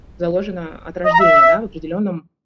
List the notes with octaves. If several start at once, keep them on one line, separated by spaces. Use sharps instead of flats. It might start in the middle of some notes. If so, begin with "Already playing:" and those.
D#5
A#5
E5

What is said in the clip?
заложена от рождения, да, в определенном